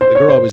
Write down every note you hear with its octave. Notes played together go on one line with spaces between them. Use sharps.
C5
C#5
C5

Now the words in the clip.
the girl I was